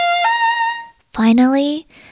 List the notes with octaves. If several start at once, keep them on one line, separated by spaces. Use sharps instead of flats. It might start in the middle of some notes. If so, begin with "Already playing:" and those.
Already playing: F5
A#5